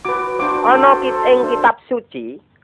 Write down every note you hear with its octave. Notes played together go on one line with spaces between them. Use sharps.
F#4 B4 D6
D4 F#4 C5 D6
F#4 A4 C5
F#4 A4 C5
D4 A4 C5